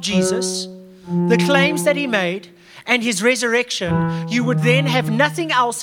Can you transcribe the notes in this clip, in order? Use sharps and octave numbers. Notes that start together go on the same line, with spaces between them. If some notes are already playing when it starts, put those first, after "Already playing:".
F#3
F3
E3
D#3